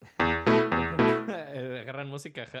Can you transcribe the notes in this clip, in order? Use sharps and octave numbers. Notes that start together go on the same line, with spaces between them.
E2
B2 A3 E4
E2
B2 A3 E4